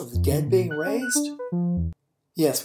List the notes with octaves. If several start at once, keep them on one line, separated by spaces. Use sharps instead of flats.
F2
D3
A#2
F#6
C#4
F#6
D4
B4
F3
E2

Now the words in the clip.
of the dead being raised? Yes,